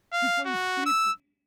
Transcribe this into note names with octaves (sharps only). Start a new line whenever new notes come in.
F5
F#4
E6